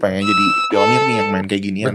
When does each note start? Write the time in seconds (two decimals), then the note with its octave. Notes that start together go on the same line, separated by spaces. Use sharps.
0.24 E6
0.74 A4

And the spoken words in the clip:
pengen jadi pionir nih yang main kayak ginian.